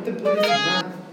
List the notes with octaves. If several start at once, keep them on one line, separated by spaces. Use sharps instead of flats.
D5
D#5
A#4
G#4 F5